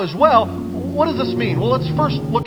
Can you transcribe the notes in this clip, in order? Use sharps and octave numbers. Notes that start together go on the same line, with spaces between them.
F#2
F3
F#2
F3
F#3
A#2
C2
A#2
D#2
C#3
D#2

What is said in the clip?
as well. What does this mean? Well, let's first look